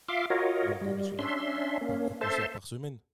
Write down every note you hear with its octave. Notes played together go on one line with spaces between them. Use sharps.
F4 E5 F5 C6 D6
F4 F#4 A#4 C#5 D#5
G3
C#4 D4 E5 C6
A#3 C#4
A4 C5 E5 A5 C6